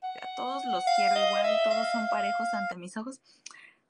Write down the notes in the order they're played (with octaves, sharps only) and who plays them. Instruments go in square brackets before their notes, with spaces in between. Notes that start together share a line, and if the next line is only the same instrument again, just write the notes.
[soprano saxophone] F#5
F5
D#5
E5
F5